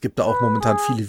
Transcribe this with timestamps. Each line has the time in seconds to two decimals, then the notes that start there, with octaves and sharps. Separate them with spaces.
0.26 B4
0.61 G#4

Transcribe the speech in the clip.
gibt da auch momentan viele